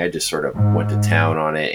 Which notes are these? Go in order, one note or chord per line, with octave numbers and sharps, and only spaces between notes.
G#2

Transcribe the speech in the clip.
I just sort of went to town on it.